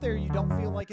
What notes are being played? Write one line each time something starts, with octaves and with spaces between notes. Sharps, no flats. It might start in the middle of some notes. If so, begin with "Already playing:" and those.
Already playing: D2 D3 F#3
D2
D3 F#3
F#2